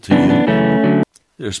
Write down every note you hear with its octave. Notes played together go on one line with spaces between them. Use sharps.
F#2 C#3 E3 B3 D4
B3 D4
F#2 C#3 E3 A3 C#4
D3 F#3